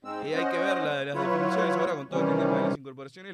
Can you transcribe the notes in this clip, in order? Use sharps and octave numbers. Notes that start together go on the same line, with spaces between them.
G#2 G#3 C4 E6
C#4 C5 D#5 F#5
F#3 E4 F4 B4 C#5
C3 D#3 E3 G3 C#4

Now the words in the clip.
Eh, hay que ver la- las definiciones ahora con todo este tema de las incorporaciones.